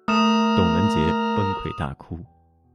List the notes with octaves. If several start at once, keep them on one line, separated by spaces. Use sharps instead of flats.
A3 A#4 D#6 F6 E7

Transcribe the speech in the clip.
董文杰崩溃大哭。